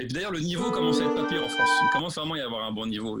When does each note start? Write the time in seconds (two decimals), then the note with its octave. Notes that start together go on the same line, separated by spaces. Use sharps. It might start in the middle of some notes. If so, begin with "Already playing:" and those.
0.57 B3 A4
0.91 D4 A#4
1.26 G5
1.59 B5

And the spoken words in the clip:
Et d'ailleurs, le niveau commence à être pas pire en France. Il commence vraiment à y avoir un bon niveau.